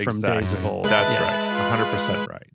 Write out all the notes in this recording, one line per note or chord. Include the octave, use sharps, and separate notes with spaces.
F#2
G#3 B4 E5 A5 F#6
F4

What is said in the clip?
from days of old. That's Yeah. right. 100% right.